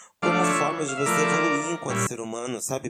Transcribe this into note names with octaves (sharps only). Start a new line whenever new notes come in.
F3 A3 D4 D5 F5
C#5 E5
F5
E5
F3 A3 E4 A#4 D5
A#2 G3 C#4 E4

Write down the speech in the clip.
como forma de você evoluir enquanto ser humano, sabe?